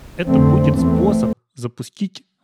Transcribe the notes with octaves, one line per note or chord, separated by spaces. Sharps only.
F2 D3 A3 C4
E2 E3 A3 C4